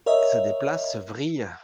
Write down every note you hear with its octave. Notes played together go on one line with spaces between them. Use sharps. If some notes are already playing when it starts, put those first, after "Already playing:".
A#4 C#5 D#5 E5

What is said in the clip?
se déplace, vrille